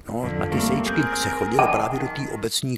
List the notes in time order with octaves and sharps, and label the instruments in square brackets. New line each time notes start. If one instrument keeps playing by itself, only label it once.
[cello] F2 D3
[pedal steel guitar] G3 A3 A#3 [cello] C4
[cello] C4 A#4 [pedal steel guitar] G#4 G6
[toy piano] A5
[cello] D#3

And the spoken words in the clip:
No, na ty sejčky se chodilo právě do té obecní